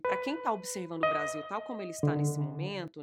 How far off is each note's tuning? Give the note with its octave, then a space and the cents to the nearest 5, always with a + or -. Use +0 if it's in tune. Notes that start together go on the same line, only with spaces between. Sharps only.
B4 +15
D#5 +15
D3 +0